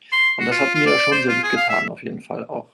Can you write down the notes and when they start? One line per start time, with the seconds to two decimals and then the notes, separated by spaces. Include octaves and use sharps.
0.12 C6
0.40 F#4
0.51 F4
0.75 F4
0.86 D5
1.12 C5
1.28 F4
1.43 G#4
1.56 F5
1.70 E5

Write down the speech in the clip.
Und das hat mir schon sehr gut getan, auf jeden Fall auch.